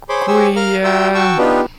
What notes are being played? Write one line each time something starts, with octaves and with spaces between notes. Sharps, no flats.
G#4 C5 C#5 B5 C6 D6
G4 G#4 C5 C#5 G#5 E6
A#4 F5 A#5 F6
F#4 E5 G5 A#5 C6 E6
F#4 G5 A5 C#6 E6
B3 D4 D#4 F4 G4 B4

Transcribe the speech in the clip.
kui äh,